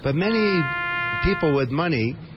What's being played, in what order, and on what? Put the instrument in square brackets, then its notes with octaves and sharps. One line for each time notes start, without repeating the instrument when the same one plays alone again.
[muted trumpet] F4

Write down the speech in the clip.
But many people with money